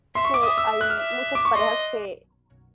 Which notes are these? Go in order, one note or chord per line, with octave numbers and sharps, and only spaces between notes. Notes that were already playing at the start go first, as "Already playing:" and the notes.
E5 C6
C#6
D6
E5 D#6
E6
F#6
F6
E5
D6
C#6
D#5 C6